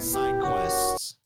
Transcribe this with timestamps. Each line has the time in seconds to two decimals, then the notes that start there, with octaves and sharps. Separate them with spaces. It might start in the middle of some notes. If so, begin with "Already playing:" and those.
Already playing: B3 E4 B4
0.13 G4
0.43 D4 F#4 A#4 C#5 F#5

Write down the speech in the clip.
side quests.